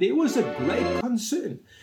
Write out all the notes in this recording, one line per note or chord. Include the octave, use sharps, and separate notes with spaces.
D4 F#4 A4
F2 F4 C#5 E6 C7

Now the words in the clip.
there was a great concern